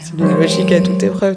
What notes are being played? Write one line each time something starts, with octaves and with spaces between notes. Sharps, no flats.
F#3 G#3 G4 A#4 C5 C#5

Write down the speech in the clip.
C'est une logique mais- à toute épreuve.